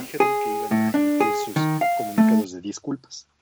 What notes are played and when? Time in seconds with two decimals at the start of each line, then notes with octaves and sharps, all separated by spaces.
0.20 G#4
0.71 A2
0.94 D4
1.20 G#4
1.56 D#3
1.81 F5
2.18 A3